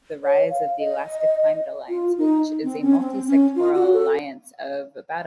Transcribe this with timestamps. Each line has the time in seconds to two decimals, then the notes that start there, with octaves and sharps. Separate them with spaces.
0.23 C#5
0.50 F5
0.79 D#5
1.89 F4
2.18 D#4
2.64 C4
2.83 C#4
3.00 C4
3.28 C#4
3.56 F4
3.75 F#4
3.94 A4